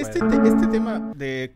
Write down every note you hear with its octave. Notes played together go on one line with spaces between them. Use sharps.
A3
C#4
A3